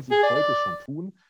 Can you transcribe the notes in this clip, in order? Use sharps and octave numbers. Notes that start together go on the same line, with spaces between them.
G#4
D5
D5